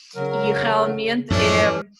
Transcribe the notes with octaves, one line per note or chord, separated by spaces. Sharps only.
C#3 F#3 A#4
F#2 A2 E3 F3 A3 C#4 D4